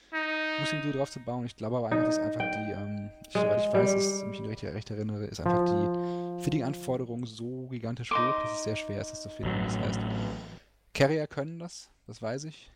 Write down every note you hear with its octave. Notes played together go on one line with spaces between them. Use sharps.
D#4
D#4
G5
G#3
G3
F3
D#4 C6 D6
A1 F#3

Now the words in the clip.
Boosting-Modul drauf zu bauen. Ich glaube aber einfach, dass einfach die, ähm, ich, soweit ich weiß, ist, mich recht, recht erinnere, ist einfach die Fitting-Anforderung so gigantisch hoch, dass es sehr schwer ist, das zu fitten. Das heißt, Carrier können das, das weiß ich.